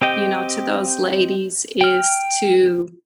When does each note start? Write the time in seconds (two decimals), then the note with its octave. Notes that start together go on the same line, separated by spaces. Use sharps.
0.02 C4 G4 D#5 G5
1.81 G5 F6